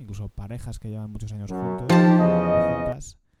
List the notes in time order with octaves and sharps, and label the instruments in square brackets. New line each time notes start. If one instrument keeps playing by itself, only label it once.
[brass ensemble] F#2
[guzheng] F3 A5 [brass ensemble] D#4 F4 G4
[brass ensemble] E2 C#3 D#5